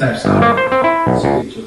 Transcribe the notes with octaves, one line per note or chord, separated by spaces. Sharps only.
G1
A#3
C5
C4
E4
B1
C#2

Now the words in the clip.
I've started spiritual